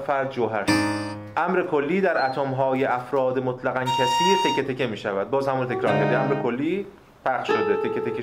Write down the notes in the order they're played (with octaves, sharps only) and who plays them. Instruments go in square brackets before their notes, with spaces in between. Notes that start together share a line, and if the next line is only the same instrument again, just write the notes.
[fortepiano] G#2 [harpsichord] D4 D#4
[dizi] A#5
[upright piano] D3 [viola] G#3 [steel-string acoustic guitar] A3 F5 G5 [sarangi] D#4
[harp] G#4 A4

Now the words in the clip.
فرد جوهر شد امر کلی در اتم های افراد مطلقا کثیر تکه تکه می شود باز همون تکرار کردی امر کلی پخش شده تکه تکه